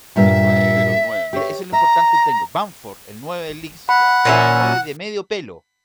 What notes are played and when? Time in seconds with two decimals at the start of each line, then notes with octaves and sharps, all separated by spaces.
0.16 G2 A#2 G3 E5
1.33 G4 C#5
1.72 E5 A#5
3.89 F#5 B5
4.25 A#2 C#4 E5